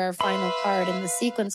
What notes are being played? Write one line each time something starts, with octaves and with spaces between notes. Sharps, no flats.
B4 E5 F5 B5 C6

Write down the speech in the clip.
our final card in the sequence